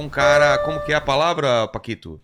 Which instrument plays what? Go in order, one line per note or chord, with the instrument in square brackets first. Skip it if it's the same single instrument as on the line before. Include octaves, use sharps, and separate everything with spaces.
[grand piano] D5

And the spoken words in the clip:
um cara. Como que é a palavra, Paquito?